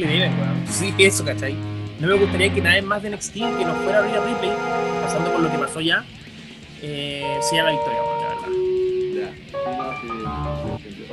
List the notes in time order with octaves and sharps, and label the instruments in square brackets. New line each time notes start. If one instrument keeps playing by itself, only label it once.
[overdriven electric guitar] F2 C3
G#2
F#2 C4
[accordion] F3 B3 G#4 A#4 F5 D#6
[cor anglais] A#4 [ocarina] D5
[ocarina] F#4
[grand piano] C#5
F#5
D6
D7
D#6
D2
D5
D#1